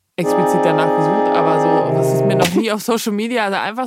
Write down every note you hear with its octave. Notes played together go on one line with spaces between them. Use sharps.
F3 C4 D#4 G#4 D5
C3 D#3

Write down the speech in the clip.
explizit danach gesucht, aber so, das ist mir noch nie auf Social Media, also einfach